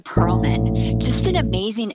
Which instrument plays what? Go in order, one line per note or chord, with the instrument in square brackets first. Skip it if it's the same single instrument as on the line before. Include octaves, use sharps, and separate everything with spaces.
[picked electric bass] A#1 A2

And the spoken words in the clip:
Perlman, just an amazing